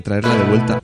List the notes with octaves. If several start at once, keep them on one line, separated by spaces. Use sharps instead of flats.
B2 A3 E4 B4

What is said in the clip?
traerla de vuelta